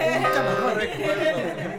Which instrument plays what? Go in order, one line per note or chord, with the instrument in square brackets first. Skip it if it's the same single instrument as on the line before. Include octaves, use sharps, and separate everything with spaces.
[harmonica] G3 C5 [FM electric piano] D#5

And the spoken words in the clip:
no recuerdo.